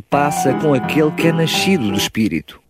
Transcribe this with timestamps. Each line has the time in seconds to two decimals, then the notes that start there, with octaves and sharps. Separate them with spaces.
0.12 F2 F#5
0.24 G5
0.37 F#5
0.48 C3 E3 G#3
0.83 F2
1.19 C3 E3 G#3
1.54 G2 G5
1.89 E3 G3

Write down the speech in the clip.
passa com aquele que é nascido do Espírito.